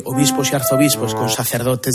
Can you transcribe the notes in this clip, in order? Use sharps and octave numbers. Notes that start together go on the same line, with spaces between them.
C4
E5
A2